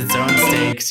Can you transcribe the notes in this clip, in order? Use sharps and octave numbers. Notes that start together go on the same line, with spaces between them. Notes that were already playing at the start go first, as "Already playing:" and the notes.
Already playing: G2
B3 C5
E3 F5
D5
B4
D4 C5
B4